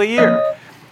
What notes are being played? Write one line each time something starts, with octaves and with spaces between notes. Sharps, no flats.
F2 D3 F3 A#3 C#5 D#5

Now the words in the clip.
a year.